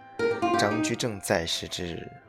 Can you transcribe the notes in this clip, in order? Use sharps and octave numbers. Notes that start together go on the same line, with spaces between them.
A#4
G4
F4
G4
D#4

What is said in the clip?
张居正在世之日，